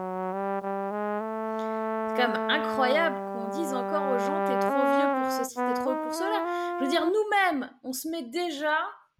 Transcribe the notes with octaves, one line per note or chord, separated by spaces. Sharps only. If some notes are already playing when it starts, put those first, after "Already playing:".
Already playing: F#3
G3
G3
G#3
A3
G3
C#4
C4
B3
D#4
E4
F4